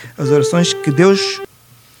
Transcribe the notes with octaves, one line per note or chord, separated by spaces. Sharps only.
A4
G4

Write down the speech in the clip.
as orações que Deus